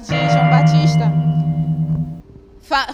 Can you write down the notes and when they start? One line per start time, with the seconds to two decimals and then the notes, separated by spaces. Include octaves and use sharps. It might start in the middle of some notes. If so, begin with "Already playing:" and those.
0.09 E2 D#3 D5 F5